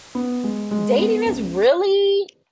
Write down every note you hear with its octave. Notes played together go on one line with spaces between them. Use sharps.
B3
G#3
G#3
B3
C#2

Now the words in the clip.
dating is really